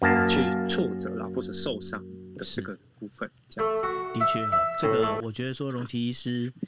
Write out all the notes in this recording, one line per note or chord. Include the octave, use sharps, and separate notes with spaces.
F#2 A#3 A5
A3
F#4
E5
E5
A2
A3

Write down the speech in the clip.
去挫折啦，或者受伤？的这个部分，这样子。的确哦，这个我觉得说荣奇医师